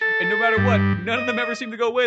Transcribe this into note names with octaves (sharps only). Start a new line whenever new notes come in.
A4
A4
G2
D#5